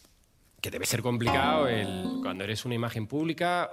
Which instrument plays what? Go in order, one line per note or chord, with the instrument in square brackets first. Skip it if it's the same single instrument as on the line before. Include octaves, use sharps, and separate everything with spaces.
[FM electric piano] F2 [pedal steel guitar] F#3 A#5 [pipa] G3 C#4 F4
[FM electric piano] B3
A#3 C4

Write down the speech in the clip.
que debe ser complicado el, cuando eres una imagen pública.